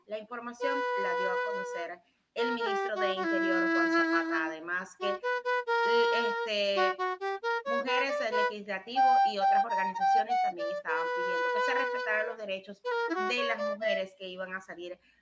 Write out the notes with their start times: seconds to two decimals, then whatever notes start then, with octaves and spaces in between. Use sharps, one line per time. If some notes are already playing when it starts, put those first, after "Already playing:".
0.60 B4
2.37 A#4
2.59 A#4
2.66 G4
2.95 F#4
3.15 F#4
3.24 E4
5.00 F#4
5.22 B4
5.44 B4
5.66 A#4
6.76 F#4
6.98 F#4
7.20 G4
7.42 A#4
7.65 C#5
7.86 B4
8.08 D5
8.30 B4
8.95 G5
9.40 G5
9.69 A#5
9.94 A#5
9.99 G5
10.29 F#5
10.58 D5
10.87 B4
12.84 B4
12.91 A#4
13.09 E4
13.14 F#4
13.36 C#5
13.57 D5
13.80 E5